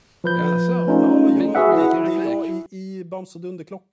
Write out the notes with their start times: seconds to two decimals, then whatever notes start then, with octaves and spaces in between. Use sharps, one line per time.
0.24 F3 B4 G6
0.87 A3 C#4 D#4 F4 A4
1.55 F#4 G#4 B4 E5 F#5
1.72 E4